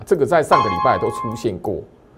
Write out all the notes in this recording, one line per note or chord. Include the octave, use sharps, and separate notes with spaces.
G#5 C6 C#6